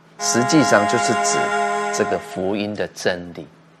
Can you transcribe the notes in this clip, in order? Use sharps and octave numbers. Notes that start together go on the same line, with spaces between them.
G#3 F5